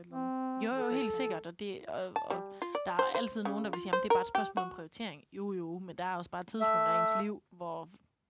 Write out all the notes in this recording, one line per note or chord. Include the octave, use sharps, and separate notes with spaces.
C4
A4
A5
G3
F4
D5
C5
C5
C#3
F4
C5
A#4
G4
F#4
A3 E5